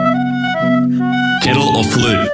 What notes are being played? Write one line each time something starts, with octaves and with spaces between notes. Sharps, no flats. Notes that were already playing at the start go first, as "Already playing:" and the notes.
Already playing: C#3 F#3 B3
C#3 F#3 B3
A2 E3 A3 D4 G4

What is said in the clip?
Kettle or flute?